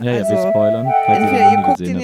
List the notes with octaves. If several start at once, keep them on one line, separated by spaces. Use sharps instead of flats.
E5
A4 D#5 F#5 G5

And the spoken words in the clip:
Ja, ja, also, wir spoilern. Falls entweder ihr, ihr guckt den habt.